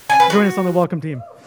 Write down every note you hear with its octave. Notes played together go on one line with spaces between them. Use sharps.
G#5
B4
F#4